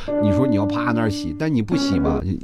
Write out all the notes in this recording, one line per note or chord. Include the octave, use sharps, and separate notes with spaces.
D4
C#4
B3
G#3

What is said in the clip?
你说你要趴那儿洗，但你不洗吧？